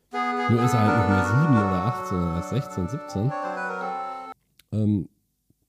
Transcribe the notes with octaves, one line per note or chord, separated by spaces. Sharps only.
B3 G#4
G#4
B3
G#4
A4
D4 A#4
A4
A#4
F#4
A#4
F#3 A4
F#3
D4
D4
C4
C#5
F#3 C5
B4
A#4
C4 A4